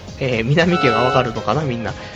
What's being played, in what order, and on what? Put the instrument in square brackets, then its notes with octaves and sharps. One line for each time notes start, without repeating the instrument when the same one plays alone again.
[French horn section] F#2 C#3 G#4 [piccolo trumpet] F#5 [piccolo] E6